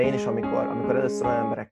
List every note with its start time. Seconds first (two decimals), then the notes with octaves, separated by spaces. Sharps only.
0.04 G#3
0.43 C#4 G#4
0.84 G#3
1.24 C#4 G#4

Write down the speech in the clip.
én is, amikor, amikor először olyan emberek